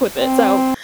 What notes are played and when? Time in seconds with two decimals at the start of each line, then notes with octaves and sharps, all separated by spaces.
0.19 C4